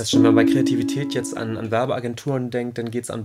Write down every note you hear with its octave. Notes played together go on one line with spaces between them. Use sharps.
C#4 E4